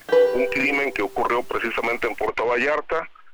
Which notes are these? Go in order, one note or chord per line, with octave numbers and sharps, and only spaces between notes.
G4 B4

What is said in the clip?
un crimen que ocurrió precisamente en Puerto Vallarta,